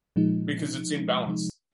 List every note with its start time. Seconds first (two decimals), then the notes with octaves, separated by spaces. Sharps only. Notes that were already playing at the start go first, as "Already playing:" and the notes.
0.16 A#2 F3 G#3 D#4
1.26 C3 F3 G#3 D#4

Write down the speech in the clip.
because it's imbalance.